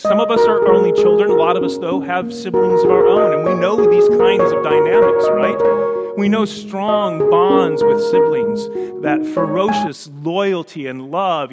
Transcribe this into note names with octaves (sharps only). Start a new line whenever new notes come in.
G#3 D#5
F#4 A#4
G#4
G#3 A#4
G#3 G#4
F#4 A#4
C#4
C#4
A#3
F#4 A#4
A#4
F#4 G#4
A#4
F#4 D#5
A#3 C#5
F#4 G#4
G#4
A#3
A#4
F#4 C#5
F#4 A#4
A#4
F#4 C#5
D#5
G#3
C#5
A#4
G#3 C#5
F#4
G#3
G#3
F#4 D#5
F#4 G#4
C#4 A#4
G#3 A#4
C#4 A#4
G#3
F#4
D#4
G#3 C#5
G#3 G#5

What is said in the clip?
Some of us are only children. A lot of us, though, have siblings of our own, and we know these kinds of dynamics, right? We know strong bonds with siblings, that ferocious loyalty and love.